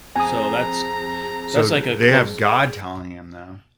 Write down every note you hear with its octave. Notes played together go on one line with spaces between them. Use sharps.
F2 G#4 G#5 A#5 D#6